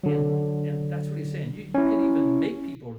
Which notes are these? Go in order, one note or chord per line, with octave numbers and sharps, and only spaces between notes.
D3 F#3
C#4 E4